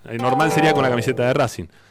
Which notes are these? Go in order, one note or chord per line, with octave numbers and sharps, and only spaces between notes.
C4
B3
A3
E3 G3
A2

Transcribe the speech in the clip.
Eh, Normal sería con la camiseta de Racing.